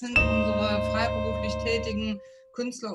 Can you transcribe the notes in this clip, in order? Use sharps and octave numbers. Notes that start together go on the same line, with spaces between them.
D2 G#2 D#4 C5 E7